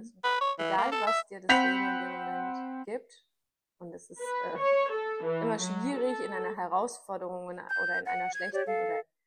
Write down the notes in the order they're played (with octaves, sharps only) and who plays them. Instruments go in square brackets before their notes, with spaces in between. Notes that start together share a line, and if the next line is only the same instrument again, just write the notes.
[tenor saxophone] B4
C#5
E3
A#3
A4
E5
[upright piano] C4 F#5 B5 G6 B6 F7
[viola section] B4
C#5
A4
E3
F#3
A4
[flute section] G6
F#5
G#6
G4 C#5 D5
A4 F5